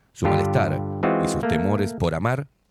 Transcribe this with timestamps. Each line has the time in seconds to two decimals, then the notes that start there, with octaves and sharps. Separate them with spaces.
0.24 G2 D3 F4 G4
1.03 E3 G#3 C4 F4 F#4
1.43 A3 A#3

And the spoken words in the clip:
su malestar y sus temores por amar